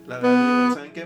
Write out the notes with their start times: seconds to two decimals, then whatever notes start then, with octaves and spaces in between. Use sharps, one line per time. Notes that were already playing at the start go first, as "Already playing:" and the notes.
0.23 B3